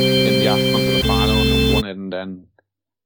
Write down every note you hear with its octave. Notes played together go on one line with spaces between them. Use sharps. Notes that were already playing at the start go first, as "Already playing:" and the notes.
Already playing: C3 G3 C4 G4 C5
C2 C3 A3 C4 A4